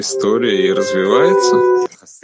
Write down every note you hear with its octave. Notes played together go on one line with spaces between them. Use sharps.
G4 C5
G4
C5
G4 B4
F#4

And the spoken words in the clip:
история и развивается?